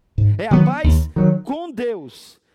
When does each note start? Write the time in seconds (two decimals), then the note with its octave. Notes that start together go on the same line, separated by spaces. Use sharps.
0.18 G#2
0.51 D#3 F#3 B3
0.84 D#2
1.16 D#3 F#3